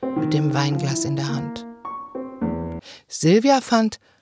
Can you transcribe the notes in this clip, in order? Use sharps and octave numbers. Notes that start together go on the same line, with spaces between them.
C4
D#3
F3
E4
A#3
C#6
C4
E2